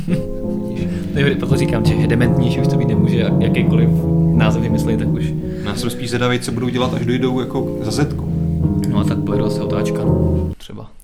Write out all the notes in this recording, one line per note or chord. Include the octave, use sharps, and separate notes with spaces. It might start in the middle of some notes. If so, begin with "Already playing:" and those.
G#2 F3 G#3 C4
G#2 F3 G#3 C4
G1 F2 D3
G1 F2 D3
D#2 D3 F3
D#2 D3 F3
F2 C#3 E3
F2 C#3 E3
G1 F#2 C#3 E3
G1 F#2 C#3 E3
E2 C#3 E3
E2 C#3 E3
D2 C3 E3 A3 D4
D2 C3 E3 A3 D4
D#2 D#3 F#3
D#2 D#3 F#3
B2 F#3 B3
B2 F#3 B3
A1 A2 F#3
A1 A2 F#3
F2 D3 F3 G#3 C4
F2 D3 F3 G#3 C4
E1 E2 C#3
E1 E2 C#3
G1 G2 D#3 G#3
G1 G2 D#3 G#3
C3 E3 G#3
C3 E3 G#3
E1 E2 C3 D#3 F#3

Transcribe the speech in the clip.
Vidíš? No, proto říkám, že, že dementnější už to být nemůže, jakýkoliv název vymyslet, tak už... No, já jsem spíš zvědavý, co budou dělat, až dojdou jako za Zetko. No a tak pojedu asi otáčka, no. Třeba.